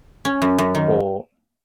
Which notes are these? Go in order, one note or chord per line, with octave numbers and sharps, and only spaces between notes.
C#4
F#2
F#2
D#3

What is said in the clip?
こう、